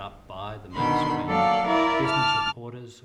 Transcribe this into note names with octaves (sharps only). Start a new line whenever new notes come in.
B2 D3 D#3 B5 C6
F#3 A#3 A4 D5 F5
E4 A#4 D5
A5 D6 F6